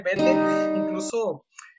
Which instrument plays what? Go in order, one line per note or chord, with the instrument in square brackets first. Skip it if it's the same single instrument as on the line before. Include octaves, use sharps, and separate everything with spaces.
[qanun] G3 D#4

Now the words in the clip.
Vete. Incluso